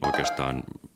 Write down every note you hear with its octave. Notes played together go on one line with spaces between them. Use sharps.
G#5
G5
F5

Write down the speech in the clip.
oikeastaan